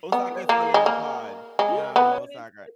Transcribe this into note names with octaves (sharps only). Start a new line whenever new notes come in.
B3
A#3
G#3
A#3
G#3
B3